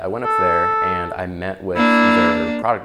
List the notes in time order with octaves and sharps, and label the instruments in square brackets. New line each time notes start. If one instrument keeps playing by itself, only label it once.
[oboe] A4
[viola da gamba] A#3 D4 [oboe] E4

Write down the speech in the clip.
I went up there and I met with their product